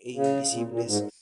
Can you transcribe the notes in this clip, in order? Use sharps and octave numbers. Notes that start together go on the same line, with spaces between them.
C#3
A#2
A#2
G#2